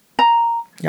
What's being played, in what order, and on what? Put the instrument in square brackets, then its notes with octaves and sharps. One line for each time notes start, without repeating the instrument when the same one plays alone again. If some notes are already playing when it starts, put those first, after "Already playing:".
[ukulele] A#5